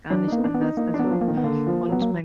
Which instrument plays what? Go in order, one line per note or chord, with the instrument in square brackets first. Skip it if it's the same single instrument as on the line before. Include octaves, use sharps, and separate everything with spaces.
[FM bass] F#3 [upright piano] D4
[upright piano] D#4
[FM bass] A#3
[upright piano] B3
D4
[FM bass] B3
[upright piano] D#4
[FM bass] A#3 [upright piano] D#4
[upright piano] D4
[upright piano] F#3 [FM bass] B3
[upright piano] F3
[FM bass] A#3
[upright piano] D#3
[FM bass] B3
[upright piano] D3 [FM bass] A#3
[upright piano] F3
[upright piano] F#3 [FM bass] B3
[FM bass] A#3